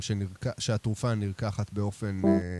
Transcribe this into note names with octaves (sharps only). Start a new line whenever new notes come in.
G3 E4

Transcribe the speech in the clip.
שנרק... שהתרופה נרקחת באופן, אה,